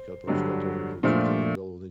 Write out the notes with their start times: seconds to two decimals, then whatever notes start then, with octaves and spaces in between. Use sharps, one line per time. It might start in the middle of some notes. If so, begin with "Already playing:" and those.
Already playing: C5
0.27 G2 D3 F#3
1.03 A#2 F3 A3 D4 F4 C5